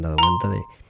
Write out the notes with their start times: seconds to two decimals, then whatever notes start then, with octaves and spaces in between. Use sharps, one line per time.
0.18 A#5
0.23 C6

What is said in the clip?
dado cuenta de